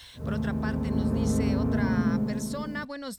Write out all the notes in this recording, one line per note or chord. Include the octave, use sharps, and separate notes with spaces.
A1 D#2 C3 G#3 A3 C4